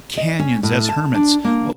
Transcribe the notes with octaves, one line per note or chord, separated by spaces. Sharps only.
D#5
C#4
A2
A5
D4
A#3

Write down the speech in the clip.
canyons as hermits? What,